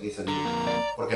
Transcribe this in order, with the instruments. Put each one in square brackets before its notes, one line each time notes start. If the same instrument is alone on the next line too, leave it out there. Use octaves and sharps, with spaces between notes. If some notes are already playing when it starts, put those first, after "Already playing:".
[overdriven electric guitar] D3 [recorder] A#5
[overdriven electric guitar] F2 A#3
[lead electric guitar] D5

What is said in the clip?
Dice el niño. Porque